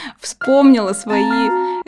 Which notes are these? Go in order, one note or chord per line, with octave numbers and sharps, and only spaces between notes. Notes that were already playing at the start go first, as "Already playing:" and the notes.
F5 F6
C4 A5 A#5
F6 C7
F#4